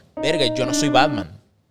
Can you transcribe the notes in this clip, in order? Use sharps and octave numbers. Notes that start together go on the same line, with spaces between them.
D#4
D4